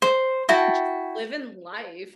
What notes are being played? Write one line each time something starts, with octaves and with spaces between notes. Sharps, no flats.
C5
E4 F#4 G5 A5